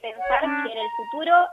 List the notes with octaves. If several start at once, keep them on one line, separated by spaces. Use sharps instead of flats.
C#5 F#5
C#4 D4
A#5